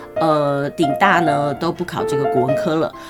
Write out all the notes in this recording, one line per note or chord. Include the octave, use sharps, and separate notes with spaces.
D#5
F5
D#5
F#5
F5
F5
A4
A4
F5
F5
D#5